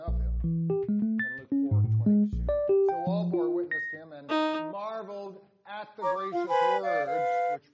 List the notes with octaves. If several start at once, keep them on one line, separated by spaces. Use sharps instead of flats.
A#1
E3
G4
G#3
A3
A6
C#4
G#2
A2
G#3
A#1
D5
G4
G5
F3
F4
A#6
D#4
C#5 A#5 D6
D6
F4 F5
B4 C5 G#5 B5
D5 F5
B4 F5